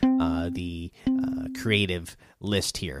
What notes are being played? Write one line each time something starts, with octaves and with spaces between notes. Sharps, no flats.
C4
C4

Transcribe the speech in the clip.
the uh, creative list here.